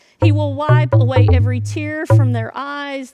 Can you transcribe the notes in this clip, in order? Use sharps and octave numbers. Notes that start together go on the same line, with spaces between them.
G#2
B2
A2
G#2
F2
G#2
A2